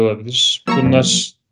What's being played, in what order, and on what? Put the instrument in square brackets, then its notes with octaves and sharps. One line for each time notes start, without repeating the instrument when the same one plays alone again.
[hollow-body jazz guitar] F3 F#3 A#3 [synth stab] A#5 C#6 E6
[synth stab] G2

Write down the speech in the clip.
olabilir. Bunlar